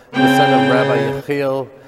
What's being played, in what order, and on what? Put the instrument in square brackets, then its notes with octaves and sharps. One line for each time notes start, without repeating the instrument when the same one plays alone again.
[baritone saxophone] C#3 [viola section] C4 G5